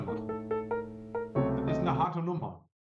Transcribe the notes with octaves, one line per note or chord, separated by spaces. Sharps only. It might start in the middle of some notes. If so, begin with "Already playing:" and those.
A2 A3 D#4 A#4
A4
A4
A#4
A#4
C#2 C3 F#3 A3 C4 C#5
D#5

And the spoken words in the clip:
machen. Das ist eine harte Nummer.